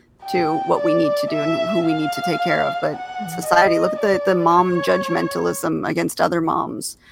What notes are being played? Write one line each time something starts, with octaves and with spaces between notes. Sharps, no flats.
G5
D5
E5
F5
F#5
D#5
D5
C#5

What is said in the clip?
to what we need to do and who we need to take care of. But Mhm. society, look at the the mom judgmentalism against other moms.